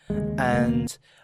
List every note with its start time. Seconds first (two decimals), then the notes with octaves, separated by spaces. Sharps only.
0.10 D#2 C#3 G#3
0.53 D#2 C#3 A#3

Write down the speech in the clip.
And